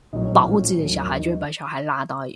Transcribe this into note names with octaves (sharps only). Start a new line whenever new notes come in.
A#1 A2 F#3 D#4 D#5
C#4 C#5
C4 C5
F4 F5
C#4 C#5
D#2 D#3 F#3
D#4 D#5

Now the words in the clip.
保护自己的小孩，就会把小孩拉到